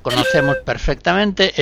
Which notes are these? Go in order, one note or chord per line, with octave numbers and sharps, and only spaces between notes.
D#5
D4
C5